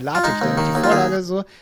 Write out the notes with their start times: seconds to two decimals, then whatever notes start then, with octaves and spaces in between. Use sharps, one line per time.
0.15 F4
0.24 G#3 D#4
0.42 D#2
0.58 D#3
0.75 D#2
0.84 F4
0.92 D#2 G#4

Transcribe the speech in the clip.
LaTeX. Da habe ich die Vorlage so